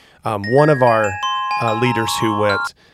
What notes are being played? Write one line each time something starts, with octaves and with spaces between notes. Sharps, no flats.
A#6
G#6
G#5
E7
C6
G#5
E6
A#5
C#6
C6
F6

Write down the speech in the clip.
Um, one of our uh, leaders who went